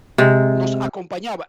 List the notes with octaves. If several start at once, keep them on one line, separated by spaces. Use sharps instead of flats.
C3 G#3